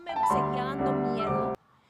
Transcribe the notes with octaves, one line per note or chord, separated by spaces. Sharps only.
G5
A5
B5
D2 D3 G3 D4 C6
D2 D3 G3 D4
E6
D2 C3 G3 C4 D6